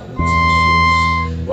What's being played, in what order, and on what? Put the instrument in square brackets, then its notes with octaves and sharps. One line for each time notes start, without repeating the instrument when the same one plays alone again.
[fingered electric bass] E2 [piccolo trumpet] C6